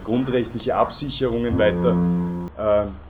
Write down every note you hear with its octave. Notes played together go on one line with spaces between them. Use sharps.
F2